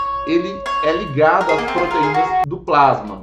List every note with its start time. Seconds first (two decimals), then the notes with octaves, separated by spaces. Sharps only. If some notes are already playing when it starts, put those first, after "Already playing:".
Already playing: C#5
0.66 C#5
1.41 A#4
1.49 G#4
1.58 A#3
1.68 C4
1.78 F4
1.91 A#4
2.03 G#4
2.14 F#4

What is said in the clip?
Ele é ligado às proteínas do plasma.